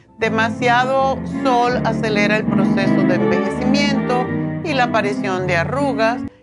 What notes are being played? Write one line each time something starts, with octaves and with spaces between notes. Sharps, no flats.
G#2 E3 A3 C4
C#3 E3 A3
E2 C3 F3 A3
G3 A#3 C#4 F4
D2 C3 D#3 F#3 A3
C3 D#3 F#3 A3
D#2 C#3 E3 G#3
C3 D#3 G#3 B3 E4
G#3 C#4 F#4 A4 D5
D#2 D#3 G#3 B3 D4
E3 A3 D4 G4 A#4
G2 D#3 F#3 B3
G2 D#3 G3 B3 E4
C3 E3 G#3
F#2 D3 F#3
G3 A#3 C#4